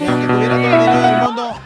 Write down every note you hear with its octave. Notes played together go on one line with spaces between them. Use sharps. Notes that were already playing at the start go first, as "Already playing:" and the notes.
Already playing: D4
B2
B2
B2
E4 E5
F#5
B2
F#5